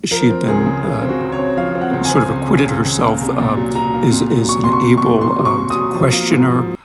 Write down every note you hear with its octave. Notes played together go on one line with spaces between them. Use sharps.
F3 A#4
C4
C#2 G#4
C#3
C#3
C4
F#4
C#2
C#5
C4
F3 F5
C4
F#5
C#2
G#5
C4
C#2
C#3
C#2
C#2
A#3
C2
A#2
F#3
F#3 A#5
A#3
A#2
F#3
F#3 C#6
C2 C6
C#6
C2
C#6
A#2
F#3 C6
F#3
C#6
F#3
D#6
F#3
F3
A#3
G#2
F3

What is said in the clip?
she had been uh, sort of acquitted herself uh, as, as an able um, questioner